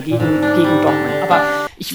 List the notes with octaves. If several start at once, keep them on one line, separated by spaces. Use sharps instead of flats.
A#2
G#2 D3
D4
G3
D3
D3
D4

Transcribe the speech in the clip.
gegen, gegen Dogmen. Aber ich